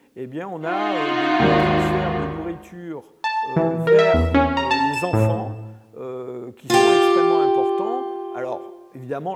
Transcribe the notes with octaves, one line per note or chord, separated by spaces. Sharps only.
D#4 F4 F#4
G#1 D#2
A5
E3
A#4
E5
E2
C#4
A#5
A5
E7
A2
F4 G4